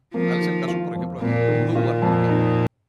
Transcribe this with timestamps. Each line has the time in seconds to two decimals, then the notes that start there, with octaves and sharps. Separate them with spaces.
0.14 F3 A#3
0.41 D#3
0.68 F4
0.95 F2
1.21 A#2 A#3
1.48 D#3
1.75 A#2 F4
2.02 F2
2.29 D#4